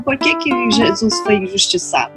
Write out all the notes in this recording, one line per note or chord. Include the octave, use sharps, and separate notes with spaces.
E4
F4
C#4
E4
F4
G4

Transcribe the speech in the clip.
por que que Jesus foi injustiçado?